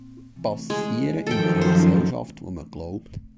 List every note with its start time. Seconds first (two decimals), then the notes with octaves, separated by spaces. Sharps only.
0.70 G#3
1.27 F#2 D#3 F3 A4 G5
1.61 C5